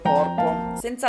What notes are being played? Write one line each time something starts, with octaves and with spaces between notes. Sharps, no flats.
F2 G5 A#5
A#3 F5 A5